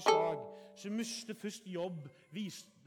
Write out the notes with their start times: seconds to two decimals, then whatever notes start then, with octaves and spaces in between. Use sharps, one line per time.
0.06 G3 G#4 A4